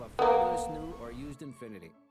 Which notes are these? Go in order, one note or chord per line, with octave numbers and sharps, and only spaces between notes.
A#3 B3